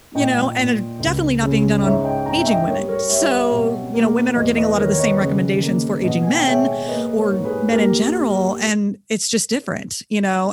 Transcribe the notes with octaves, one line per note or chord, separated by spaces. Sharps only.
A#2 D#5 G5
A#2
C#2
C#3
G#2 C#5 E5
D#5 G5
G#2 G5 A#5
E5
D#5 G5
G3 A#4 C#5
A#4 C#5
G3 C#5 E5
C#5 E5
B2
A#3
E2 B4 D#5
B4 D#5
D#3 A#4 C#5
C#5
B4 D#5
C#3
A#3
B2 B4 D#5
G#5
G5
G#3 C#5 E5
A#3 B4 D#5
A#4 C#5
G#2
G#4 B4
A#3 G4 A#4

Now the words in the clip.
You know, and are definitely not being done on aging women. So, you know, women are getting a lot of the same recommendations for aging men or men in general and it's just different, you know.